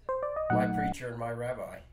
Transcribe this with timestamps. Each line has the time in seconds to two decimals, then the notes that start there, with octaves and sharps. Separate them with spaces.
0.09 C5
0.23 D5
0.36 D#5
0.50 A#2 F#3 A3 D#4 F#5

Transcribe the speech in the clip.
my preacher and my rabbi.